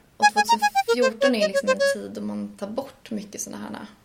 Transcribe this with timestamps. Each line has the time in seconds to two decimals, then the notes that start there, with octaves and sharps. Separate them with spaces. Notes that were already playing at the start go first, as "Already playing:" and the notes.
0.22 G#5
0.36 G#5
0.49 A#5
0.62 G#5
0.75 G5
0.88 A#4
1.01 C5
1.21 C#5
1.40 D#5
1.54 C#5
1.67 C5
1.79 C#5